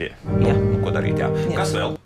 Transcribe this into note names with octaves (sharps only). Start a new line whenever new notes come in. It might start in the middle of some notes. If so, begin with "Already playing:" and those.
A1 G2 D#3 G3
G1 G2 D#3